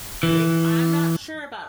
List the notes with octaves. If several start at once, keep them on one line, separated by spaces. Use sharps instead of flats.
E3